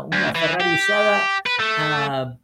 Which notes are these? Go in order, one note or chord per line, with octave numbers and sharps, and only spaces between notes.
D2
E3
G4
B4
A3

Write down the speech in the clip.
una Ferrari usada a,